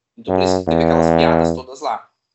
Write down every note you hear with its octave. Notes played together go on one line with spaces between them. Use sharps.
F#2
E2